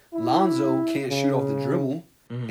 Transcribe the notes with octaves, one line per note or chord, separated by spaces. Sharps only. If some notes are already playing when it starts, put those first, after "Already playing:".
E4
C#3